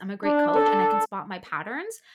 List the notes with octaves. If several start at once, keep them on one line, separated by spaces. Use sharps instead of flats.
D4
A4